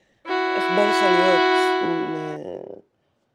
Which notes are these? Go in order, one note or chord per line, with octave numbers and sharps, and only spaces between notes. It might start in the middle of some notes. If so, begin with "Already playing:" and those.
E4 F#4